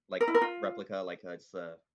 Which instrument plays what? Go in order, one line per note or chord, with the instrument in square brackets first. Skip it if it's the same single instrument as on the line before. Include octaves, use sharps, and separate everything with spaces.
[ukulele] A#4
E4
A#4
F4